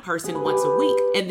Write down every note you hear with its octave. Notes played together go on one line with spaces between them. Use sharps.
G#4
B4
G4